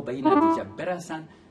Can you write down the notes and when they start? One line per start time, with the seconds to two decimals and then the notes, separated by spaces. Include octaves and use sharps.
0.25 D#4
0.30 G4
0.35 D4
0.40 E4